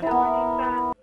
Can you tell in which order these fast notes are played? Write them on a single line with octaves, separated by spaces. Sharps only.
E4 A#4 B3